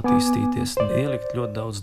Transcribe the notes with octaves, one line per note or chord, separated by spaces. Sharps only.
B3 G#5 D6
C5 D5